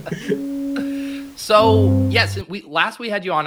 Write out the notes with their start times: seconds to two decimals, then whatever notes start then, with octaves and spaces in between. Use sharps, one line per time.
0.24 C#4
1.59 G2 C4